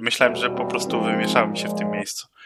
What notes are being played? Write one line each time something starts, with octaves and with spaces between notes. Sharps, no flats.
E2 B2 G3 A3 B3
A#3 C4
G#2 F3 G#3 A#3 C4
A#2 F3 G#3